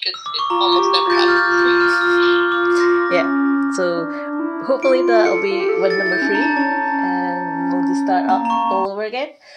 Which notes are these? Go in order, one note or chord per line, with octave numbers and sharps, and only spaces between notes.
E6
D6
C#6
F4 A#5
C#6
G4
D6
F4 G6
A6
F6
G6
G6
F6
E6
D6
D6
A#6
C#4
D4
E4
F4 D7
A4 C#7
F4
G4
A4
A6
E4
A6
G6
C#4
D4
A#5
A5
D4
C#4 A5
A#3 A#5
A#5
C#6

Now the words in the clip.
because it almost never happens. yeah, so hopefully that'll be win number three, and we'll just start up all over again.